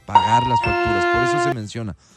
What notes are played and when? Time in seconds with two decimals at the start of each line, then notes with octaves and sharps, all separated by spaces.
0.15 A#5
0.64 F4 E7